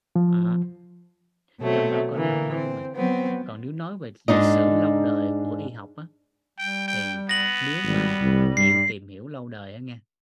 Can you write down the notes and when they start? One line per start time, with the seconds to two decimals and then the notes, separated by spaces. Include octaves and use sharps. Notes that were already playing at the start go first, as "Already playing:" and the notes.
0.16 F3
1.61 B2 F#3 A3 C4
2.14 D3 E3 A#3
2.55 C4
2.96 F#3 B3 C4
4.28 G#2 D4 D#4 D#5
6.59 G3 G5
6.88 G5
7.29 B3 A#6 F#7
7.83 G#1 G3
8.21 C2
8.57 G2 C7